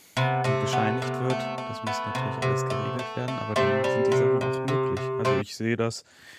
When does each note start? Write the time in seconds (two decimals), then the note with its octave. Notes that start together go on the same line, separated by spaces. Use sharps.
0.17 C3 B3
0.44 C3 A3
0.73 A3 B3
1.02 C3
1.30 A3
1.58 A3
1.87 A3 B3
2.15 C3
2.42 C3
2.70 A3
2.99 A3
3.28 A3
3.56 C3 A3 C4
3.84 G3
4.12 C3
4.41 C3
4.68 C3
4.97 C3
5.25 C3 A3 C4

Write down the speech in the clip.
und bescheinigt wird, das muss natürlich alles geregelt werden, aber dann sind die Sachen auch möglich. Also ich sehe das